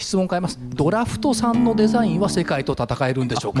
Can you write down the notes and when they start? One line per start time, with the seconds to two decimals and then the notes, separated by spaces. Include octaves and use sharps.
0.56 B2
1.11 A3
1.54 D2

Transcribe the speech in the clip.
質問変えます。ドラフトさんのデザインは世界と戦えるんでしょうか？